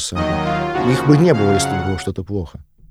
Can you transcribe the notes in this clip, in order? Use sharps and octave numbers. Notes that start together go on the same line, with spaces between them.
D#2 D#3 F#3 D#5
F4
D#2 C#3 F3 F#4
F2 C#3 F#3 F5
F#5